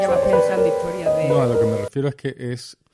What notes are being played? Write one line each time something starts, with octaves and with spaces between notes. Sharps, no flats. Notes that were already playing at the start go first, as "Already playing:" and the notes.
Already playing: D5 G5
C5
C#5
C5
B4
A#4
D#5
B4
A#4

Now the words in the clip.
ya Sí, vas es verdad. pensando historias de... No, a lo que me refiero es que es